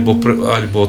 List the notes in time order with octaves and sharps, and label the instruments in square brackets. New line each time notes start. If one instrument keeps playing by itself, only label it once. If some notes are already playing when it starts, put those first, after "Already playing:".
Already playing: [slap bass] A#3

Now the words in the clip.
bo, pre, ali bo